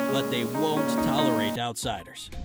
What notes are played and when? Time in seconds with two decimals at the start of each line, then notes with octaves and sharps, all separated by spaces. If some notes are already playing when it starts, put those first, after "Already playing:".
Already playing: A#2 C#4
0.08 G#3
0.24 A#2
0.39 G#3
0.55 G#3 D#4
0.71 A#2
0.77 C#4
0.87 A#2
0.98 D#4
1.03 A#2
1.18 A#2 D#4
1.34 A#2